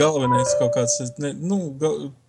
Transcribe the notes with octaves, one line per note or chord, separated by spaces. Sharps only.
B5
C5
D5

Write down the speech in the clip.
galvenais kaut kāds, ne, nu, gal,